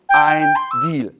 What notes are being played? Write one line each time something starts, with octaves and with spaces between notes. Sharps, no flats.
G5
G5
G5
C6
E6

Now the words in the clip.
ein Deal.